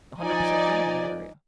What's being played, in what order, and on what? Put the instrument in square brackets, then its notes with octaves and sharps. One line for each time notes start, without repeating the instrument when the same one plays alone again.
[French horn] F3 [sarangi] D#4 [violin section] D5 D#5 G#5